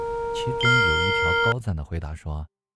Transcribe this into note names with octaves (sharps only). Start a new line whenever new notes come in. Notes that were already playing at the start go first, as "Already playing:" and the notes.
Already playing: A#4
F6 C7 G7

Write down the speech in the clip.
其中有一条高赞的回答说